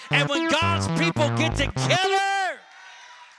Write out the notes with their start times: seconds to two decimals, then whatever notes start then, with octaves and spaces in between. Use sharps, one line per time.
0.11 D3
0.35 E4
0.62 G2
0.89 E3
1.16 A#2
1.51 G#1
1.76 C3
2.04 G4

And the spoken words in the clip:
And when God's people get together